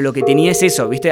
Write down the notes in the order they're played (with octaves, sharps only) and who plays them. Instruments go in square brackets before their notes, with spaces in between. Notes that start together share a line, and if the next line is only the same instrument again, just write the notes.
[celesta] G4 G#4 A#4 F5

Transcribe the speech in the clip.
lo que tenía es eso, ¿viste?